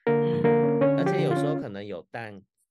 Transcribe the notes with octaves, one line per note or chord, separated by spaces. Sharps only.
D3 A#3 A#4
F3
D3 A#3 A#4
C#4
D3 C#4 C#5
F3
G4
D3
F4
C#4